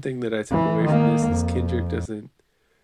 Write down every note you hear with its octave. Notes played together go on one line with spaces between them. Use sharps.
E3
D#3 A#3
F2